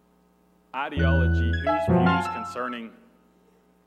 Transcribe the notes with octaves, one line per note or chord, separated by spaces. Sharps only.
E2 F#6
G#6
E5 G#5
F#2 B2 F3 F#3
F5 G#5 A5 C6 F6
E6